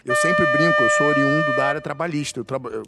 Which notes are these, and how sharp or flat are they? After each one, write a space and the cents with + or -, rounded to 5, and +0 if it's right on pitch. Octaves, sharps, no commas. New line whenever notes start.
D5 +35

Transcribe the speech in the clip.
Eu sempre brinco, eu sou oriundo da área trabalhista. Eu traba...